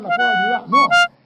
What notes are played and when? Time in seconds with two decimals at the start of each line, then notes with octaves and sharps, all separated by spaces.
0.08 F5
0.18 F#5
0.73 C#6
0.90 F5